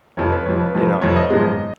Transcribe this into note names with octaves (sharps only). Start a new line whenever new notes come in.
F1 F2 F3 C#5
B4
F1 F2 F3 C#5
B4
F1 F2 F3
F1 F2 F3 C#5
D#5
G#1 F#2 F3 G#3 B3